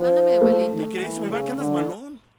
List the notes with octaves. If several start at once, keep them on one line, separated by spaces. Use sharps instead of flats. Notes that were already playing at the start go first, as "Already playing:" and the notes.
Already playing: F3
A3
E3
C#3
D3